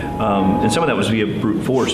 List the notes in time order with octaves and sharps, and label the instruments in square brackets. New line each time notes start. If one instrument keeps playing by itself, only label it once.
[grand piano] C#3 [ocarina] G#5
[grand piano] F3 B3 D#4 F#4